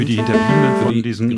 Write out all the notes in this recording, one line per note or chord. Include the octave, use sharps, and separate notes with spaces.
A3
A3
G3